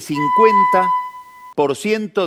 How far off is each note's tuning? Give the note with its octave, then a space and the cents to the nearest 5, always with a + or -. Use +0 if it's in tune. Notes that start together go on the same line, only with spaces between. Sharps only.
B5 +20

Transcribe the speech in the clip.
50%